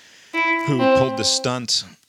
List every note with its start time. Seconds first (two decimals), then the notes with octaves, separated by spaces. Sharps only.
0.34 E4
0.79 C4